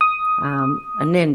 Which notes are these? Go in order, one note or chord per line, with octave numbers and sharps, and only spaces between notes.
D#6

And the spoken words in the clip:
um, and then